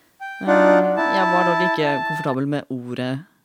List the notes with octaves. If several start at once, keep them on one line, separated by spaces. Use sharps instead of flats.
G5
D4 D#4 F4 D5 F#5
E4 A5
A5